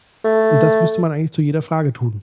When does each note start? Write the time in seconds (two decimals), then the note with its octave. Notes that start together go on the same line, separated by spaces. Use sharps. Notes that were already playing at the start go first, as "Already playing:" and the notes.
0.25 A3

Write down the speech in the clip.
Und das müsste man eigentlich zu jeder Frage tun.